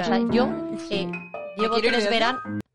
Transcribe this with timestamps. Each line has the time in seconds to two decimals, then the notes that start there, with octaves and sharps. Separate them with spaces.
0.06 A#3
0.29 D2
0.50 E4
0.93 F3
1.13 D#7
1.34 D5
1.59 D#6
1.89 G6
2.25 D#6
2.45 G#2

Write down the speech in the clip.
Claro, o sea, yo eh, llevo tres veranos